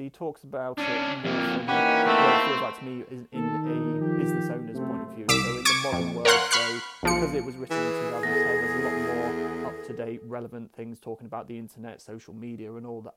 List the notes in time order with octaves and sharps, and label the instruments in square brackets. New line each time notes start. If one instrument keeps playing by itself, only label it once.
[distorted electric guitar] C#4 D4
F2 A#3
[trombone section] E3 A#3 D#4 [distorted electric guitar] C#4 [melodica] G4 F#5 B5
[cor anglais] A3 [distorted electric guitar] C4
[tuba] D#3 [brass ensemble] A#3 A4
[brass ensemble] A#1 D#4
F3 G4
[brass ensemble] F#2 A3 C4 [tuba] C3
[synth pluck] C2 D6 E6 B6 D7
C#6 D6 G#6 D7
F2
A#4 C#5 F5 F#5 C6 F#6
B5 C#6 F6 F#6 C7
B1 F3 C#7
[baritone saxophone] E3 [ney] G#4
[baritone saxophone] E2 [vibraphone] A4 [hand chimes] A#6